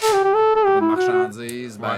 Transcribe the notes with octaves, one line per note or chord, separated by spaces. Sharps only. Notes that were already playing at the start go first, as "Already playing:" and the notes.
A4
G4
G4
A4
A4
G4
E4
F#4
F#4